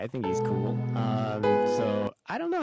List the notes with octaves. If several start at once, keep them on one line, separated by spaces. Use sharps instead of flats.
B2 G#3 B3 A4
G#2 G#3 B3 F4 G#4 B4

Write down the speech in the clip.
I think he's cool. Um, so I don't know.